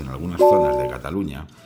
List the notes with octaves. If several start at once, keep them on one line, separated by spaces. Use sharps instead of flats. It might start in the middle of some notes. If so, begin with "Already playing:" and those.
F#4 D5 A5